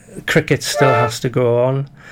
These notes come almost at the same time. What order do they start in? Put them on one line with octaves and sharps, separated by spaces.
D5 F5 A4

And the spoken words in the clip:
cricket still has to go on.